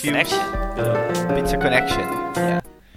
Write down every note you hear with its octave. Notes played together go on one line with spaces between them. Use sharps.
E4
G4
D5
A#2
A4
F3
C#3
F#5
E5
F4
F4
F3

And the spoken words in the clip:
Connection, bedoel je? Pizza Connection.